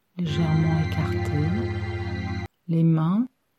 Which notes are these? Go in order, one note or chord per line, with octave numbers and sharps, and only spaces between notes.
F2 G#2 F4 G5 B6 C7